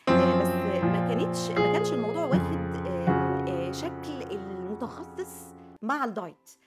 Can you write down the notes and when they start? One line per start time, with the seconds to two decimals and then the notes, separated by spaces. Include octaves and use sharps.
0.07 F#2 F3 C4
0.82 A#2 F3
1.56 A#2 F3 G#4
2.32 F2 C#3 F3
3.07 F2 C#3 F3 F#4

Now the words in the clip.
آه بس ما كانتش ما كانش الموضوع واخد آم، آه شكل المتخصص مع الدايت